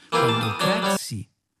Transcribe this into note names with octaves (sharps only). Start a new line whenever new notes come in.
E3 A#3 E4 F4 G4
A5
D#6
F#3 D4 C#5
G3 F#4 C#5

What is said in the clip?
Quando Craxi